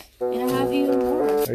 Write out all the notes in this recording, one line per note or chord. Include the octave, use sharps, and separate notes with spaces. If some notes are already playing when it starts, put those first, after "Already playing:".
B2
B2
D3